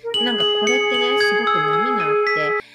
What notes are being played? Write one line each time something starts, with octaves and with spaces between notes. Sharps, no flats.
A#4
G#4 F#7
F#7
C#7
F#7
G#6
E6
E6
D#7
B6